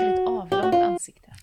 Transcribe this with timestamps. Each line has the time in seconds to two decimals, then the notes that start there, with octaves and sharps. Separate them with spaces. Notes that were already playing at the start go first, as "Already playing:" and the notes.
Already playing: F#4
0.52 G4
0.63 F#4
0.72 F4